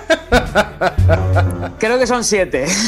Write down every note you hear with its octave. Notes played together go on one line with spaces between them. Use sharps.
D3
F#2
F2
F#2
F2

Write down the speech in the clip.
creo que son siete.